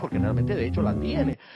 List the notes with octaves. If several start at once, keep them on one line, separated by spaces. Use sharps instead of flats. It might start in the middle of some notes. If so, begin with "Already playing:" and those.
A#1 F#2 C4
D#1 B2
F2
E2 A2 G#3
D2
D#2 C4 C#4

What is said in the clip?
porque realmente de hecho la tienes,